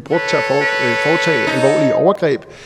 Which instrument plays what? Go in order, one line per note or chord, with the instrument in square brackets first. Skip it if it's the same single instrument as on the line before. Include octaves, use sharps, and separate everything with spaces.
[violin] A4 C#5 [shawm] B4
[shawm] B4
[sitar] D#4